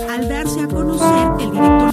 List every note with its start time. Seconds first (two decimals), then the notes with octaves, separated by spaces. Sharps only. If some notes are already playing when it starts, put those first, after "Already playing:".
Already playing: A#3
0.17 A#3
0.45 D3
0.72 F#3
1.00 G2 E4
1.29 D3
1.56 A#3 D4